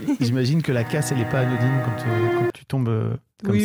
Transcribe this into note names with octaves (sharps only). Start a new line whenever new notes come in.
B2 D#3
F4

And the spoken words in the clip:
j'imagine que la casse, elle est pas anodine quand, euh, quand tu tombes comme oui,